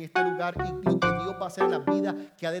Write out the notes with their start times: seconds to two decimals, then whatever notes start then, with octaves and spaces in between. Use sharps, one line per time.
0.15 F#4 F#5 G#5
0.56 C#2 F#4
0.86 C3 F3 G3
1.02 A1 F3 C5 F#5 D6
1.60 B3 G4 A4
1.87 G3 D4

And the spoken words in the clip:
este lugar y lo que Dios va a hacer en la vida que ha de